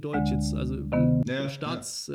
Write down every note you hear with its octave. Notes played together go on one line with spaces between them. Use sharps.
D2 D3 G#3
C3 D#3 B3